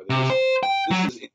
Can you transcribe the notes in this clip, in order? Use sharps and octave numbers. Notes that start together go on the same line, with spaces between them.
C3
C5
G5
F#3